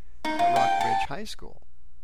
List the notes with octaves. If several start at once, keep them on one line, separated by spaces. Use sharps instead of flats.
D#4
F4
G5
A5